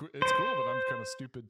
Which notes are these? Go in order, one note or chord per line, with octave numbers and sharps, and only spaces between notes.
C5